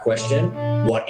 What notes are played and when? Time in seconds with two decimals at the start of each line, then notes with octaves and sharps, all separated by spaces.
0.18 A#2 A3
0.54 A#2 D4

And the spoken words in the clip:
question. What